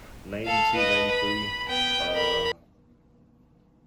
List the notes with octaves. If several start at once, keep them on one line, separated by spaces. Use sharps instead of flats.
A4 F5
B4 D#5
B5
B3 G5
A#4 B5